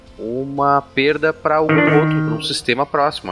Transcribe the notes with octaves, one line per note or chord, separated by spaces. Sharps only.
D#3
D4
D#3